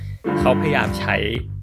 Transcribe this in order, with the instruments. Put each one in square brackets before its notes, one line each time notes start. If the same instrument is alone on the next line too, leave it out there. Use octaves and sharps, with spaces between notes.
[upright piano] G2 D3 F3 A3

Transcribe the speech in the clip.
เขาพยายามใช้